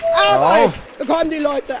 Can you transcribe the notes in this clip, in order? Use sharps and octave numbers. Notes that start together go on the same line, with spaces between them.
E5
D#5